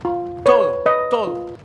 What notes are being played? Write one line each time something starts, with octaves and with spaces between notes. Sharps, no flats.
F4
B4 C#5
B4 D#5
F4